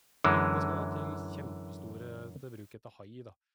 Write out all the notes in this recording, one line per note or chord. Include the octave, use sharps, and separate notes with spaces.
F#2 D3 E3 G#3